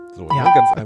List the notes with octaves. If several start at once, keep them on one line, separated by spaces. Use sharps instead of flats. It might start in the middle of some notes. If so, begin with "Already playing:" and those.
Already playing: F4
B5
G5 B5